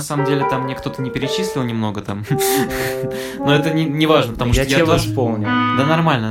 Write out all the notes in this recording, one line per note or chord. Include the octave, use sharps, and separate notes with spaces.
G4 A4 C#5 A#5
A#4 G5 B5
C#5
A#4
A4 D5 D#5
G4
C3
C#4
A2 D#4
B3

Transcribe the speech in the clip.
самом деле, там мне кто-то не перечислил немного там. Но это не, не важно, потому я что я тоже... восполнил. Да нормально,